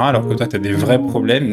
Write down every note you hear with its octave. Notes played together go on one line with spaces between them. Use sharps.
A#2 G4
G#4
G4
D#4
D#4
D#3
C#3
C3 C#4
A#2
C4